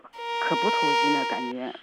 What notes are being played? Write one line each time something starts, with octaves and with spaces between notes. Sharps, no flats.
A#4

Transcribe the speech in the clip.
可不投机呢，感觉。